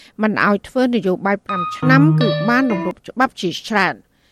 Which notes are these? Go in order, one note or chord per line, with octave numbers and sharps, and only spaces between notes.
D#6
D#3
D5
E4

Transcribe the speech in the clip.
មិនឲ្យធ្វើនយោបាយ5ឆ្នាំគឺបានរំលោភច្បាប់ជាច្រើន